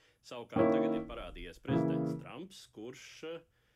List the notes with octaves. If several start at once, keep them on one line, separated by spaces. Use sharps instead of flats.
D#3 A#3 C#4 E4
C#3 E3 A#3 E4